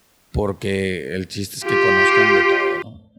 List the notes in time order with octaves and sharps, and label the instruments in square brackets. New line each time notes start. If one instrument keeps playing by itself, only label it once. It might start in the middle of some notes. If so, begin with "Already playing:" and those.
[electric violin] F4 G4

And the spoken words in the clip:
porque el chiste es que conozcan de todo, ¿no?